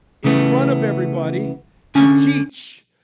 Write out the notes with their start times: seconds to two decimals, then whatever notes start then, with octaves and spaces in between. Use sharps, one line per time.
0.24 C#3 E3 A3 B3
1.95 D3 C#4 G#5